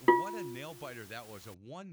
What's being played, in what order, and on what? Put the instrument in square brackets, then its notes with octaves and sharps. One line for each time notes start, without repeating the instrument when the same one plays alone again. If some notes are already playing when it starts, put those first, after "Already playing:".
[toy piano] F4